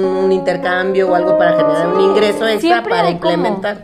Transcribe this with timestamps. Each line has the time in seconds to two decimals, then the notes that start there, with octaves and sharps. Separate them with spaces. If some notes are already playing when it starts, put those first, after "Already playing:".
0.03 C#4
0.63 C5
1.07 D#4
1.29 D#5
1.58 D4
1.95 G#4
2.25 E5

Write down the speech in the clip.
un intercambio o algo para generar un ingreso extra para como- implementar.